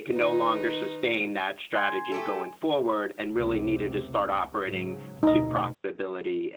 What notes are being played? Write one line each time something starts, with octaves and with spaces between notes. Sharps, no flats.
D#3 D#4 B4
G#5 C6 G#6
A3 G4 A4
F1 C#2 C3
G#2 C#3 F#3
F1 D2 B2 D#4 D#5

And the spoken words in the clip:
can no longer sustain that strategy going forward, and really needed to start operating to profitability